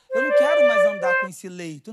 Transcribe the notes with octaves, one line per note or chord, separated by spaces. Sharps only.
C5
D5
C5